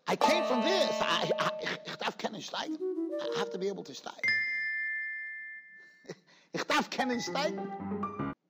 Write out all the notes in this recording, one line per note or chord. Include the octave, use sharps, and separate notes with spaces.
A3 D5 D#5 G5 A5
D#4
F#4
E4
D5
A#4
A6 C7
G#5
B6
F3
G3
G4
G2
G#3
D6
C#2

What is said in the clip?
I came from this. I, I, steigen. I have to be able to steig. ich darf kennen.